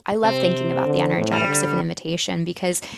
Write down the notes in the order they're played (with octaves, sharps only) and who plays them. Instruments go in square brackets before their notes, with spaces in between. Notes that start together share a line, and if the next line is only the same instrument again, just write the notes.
[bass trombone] C3 [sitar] C4
[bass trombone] D3
A2
[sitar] G3
[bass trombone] D3